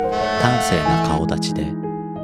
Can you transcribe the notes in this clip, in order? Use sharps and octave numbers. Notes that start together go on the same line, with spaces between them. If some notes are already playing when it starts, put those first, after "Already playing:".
Already playing: F#5
A3
D#5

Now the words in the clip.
端正な顔立ちで、